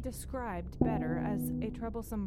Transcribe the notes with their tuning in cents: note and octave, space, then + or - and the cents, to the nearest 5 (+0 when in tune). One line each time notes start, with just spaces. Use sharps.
D#3 +0 B3 +0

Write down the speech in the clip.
described better as a troublesome